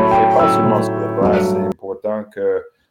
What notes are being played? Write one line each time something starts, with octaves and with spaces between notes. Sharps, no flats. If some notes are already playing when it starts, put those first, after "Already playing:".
Already playing: A2 F#3 A3 C#5 B5
G5
A2 F#3 A3 E6
G2 F#3 A3